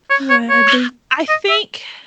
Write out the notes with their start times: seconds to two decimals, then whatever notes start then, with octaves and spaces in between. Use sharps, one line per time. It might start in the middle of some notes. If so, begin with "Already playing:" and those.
0.10 C#5
0.30 C#5
0.49 C#5
1.29 D#5
1.49 E5